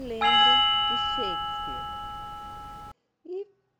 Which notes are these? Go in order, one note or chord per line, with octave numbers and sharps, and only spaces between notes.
G#5 E6 G#6 C7 F7 F#7